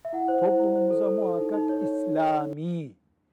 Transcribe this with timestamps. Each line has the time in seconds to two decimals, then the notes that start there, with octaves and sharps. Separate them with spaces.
0.05 E5
0.13 E4 F#5
0.28 C5
0.44 E4
0.60 E4
0.76 C5
0.91 A4
1.06 A4
1.22 A4
1.38 D#4
1.54 D#4
1.69 C#5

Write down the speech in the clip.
Toplumumuza muhakkak İslami